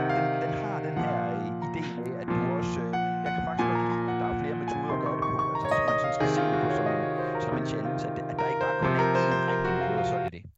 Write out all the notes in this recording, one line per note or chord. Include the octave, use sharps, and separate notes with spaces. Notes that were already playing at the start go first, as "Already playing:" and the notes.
Already playing: C3 D#3 F#5
F5
A#2 F3 F#5
F5
F#5
A#5
A#2 F3
F#5
F#5
A#2 F3 G#5
A#5
A#5
F#5
F#5
F#5
G#5
C3 D#3 C6
C#6
C#6
C#6
A#5
C#5
D#5
D#5
F5
C3 D#3 G#4
F4
F#4
C#5
D#5
C#5
C5
A#4
C3 D#3
F4
A#4
C5
C3 F3 C5
A#4
C5
C5
A#4
F#4
F4
F4